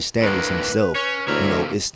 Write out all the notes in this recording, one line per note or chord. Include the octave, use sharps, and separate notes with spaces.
D2 A2 D#3 A#3 B4
C#4 C#5
D2 C3 A#3 E4 A#4 C#5